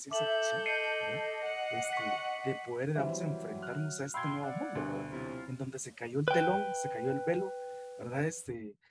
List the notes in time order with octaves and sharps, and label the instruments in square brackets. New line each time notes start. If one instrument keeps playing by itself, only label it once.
[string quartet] A4 G6 [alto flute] E5 [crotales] D6 F#7
[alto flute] D#5 [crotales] C7 C#7 D#7
[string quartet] F#5
[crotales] C#6 B6
[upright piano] E3 G3 C4 [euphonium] F#3 [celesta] E5
[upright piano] F6 F#6
[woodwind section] B2 G5 C6 [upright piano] F5 G#6 [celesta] B5 E6
[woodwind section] D5 F#5
[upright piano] D2 B2 [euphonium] G2
[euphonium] C3 [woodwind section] F#3 E4 F4
[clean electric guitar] B4 G5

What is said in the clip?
ciencia ficción, ¿verdad? Este, de poder, digamos, enfrentarnos a este nuevo mundo, ¿verdad? En donde se cayó el telón, se cayó el velo, ¿verdad? Este,